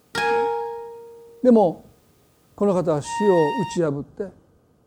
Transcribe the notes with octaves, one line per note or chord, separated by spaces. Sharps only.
A#4 G#5
A#5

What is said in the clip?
た。でもこの方は死を打ち破って